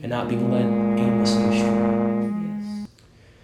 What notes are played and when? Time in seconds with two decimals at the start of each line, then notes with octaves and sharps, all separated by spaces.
0.23 A#2 G#3